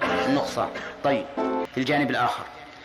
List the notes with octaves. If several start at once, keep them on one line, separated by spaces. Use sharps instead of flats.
B1 F#2 C5 G5
C4 E4 F#4 A4 A5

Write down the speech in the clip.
النقصان. طيب في الجانب الآخر.